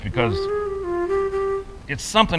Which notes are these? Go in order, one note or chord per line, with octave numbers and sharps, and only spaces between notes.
F4
G4
G#4
G4
F4
G4
G4